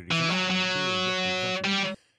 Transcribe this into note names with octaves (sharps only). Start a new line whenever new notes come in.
E3
F#3
F#3
G3